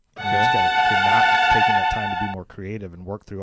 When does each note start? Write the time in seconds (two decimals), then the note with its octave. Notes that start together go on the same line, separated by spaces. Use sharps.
0.20 F#5 A5